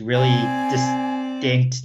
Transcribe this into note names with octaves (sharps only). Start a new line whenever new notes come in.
C4 D5 G#5